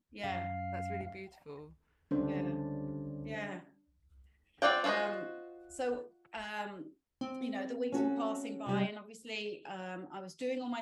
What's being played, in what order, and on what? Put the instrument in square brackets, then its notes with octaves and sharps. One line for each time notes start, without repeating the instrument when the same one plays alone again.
[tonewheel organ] F#2 F5
[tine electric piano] C#2 D3 C5 [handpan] G3 C#4 D4
[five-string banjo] C4 F4 D5 F#5 G5
F4 F#4 A#4 C5 D#5
[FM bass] C4
[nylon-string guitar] C#4 F#4 A4
C3 G3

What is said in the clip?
Yeah. That's really beautiful. Yeah. Yeah. Um, so, um, you know, the weeks were passing by, and obviously, um, I was doing all my